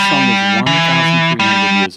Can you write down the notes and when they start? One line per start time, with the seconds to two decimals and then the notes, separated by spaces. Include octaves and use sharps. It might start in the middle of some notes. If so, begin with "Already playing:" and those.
Already playing: G3
0.66 E3
1.39 G3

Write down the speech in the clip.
song is 1,300 years